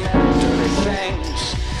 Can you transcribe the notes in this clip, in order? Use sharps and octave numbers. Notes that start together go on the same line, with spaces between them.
F2 D3 F3 A#3 C#4
C#3 G3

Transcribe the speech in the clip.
many dirty things